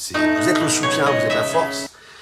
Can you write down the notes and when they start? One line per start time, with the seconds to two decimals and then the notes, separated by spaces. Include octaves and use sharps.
0.14 A3 D#4
0.37 B2
0.60 B2
0.83 C#3 C#5
1.06 G#3 D#5
1.29 C#3 E5
1.53 C#3